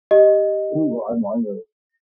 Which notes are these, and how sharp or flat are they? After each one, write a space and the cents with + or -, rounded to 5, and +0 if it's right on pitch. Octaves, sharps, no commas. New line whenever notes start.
G4 +0 D#5 +0